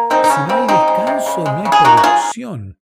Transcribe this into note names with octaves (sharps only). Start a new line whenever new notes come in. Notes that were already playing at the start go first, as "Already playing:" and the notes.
Already playing: A#3
G#3 C4 D#4
D#4
C#3 C#4
C#3 C4
F3 C4 D#4
G#3
C3
C#3
G#3
C#3
G#4
A#3 D#4 F#4
F#4
F#3 F4 G#4